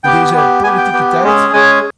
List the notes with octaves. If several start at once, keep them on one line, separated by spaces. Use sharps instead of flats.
B3 G4 G5
B3 G4
B3 G4 G#5
G5
B3 G4
G#3 C#4 G#4
G#3 C#4 G#4 G#5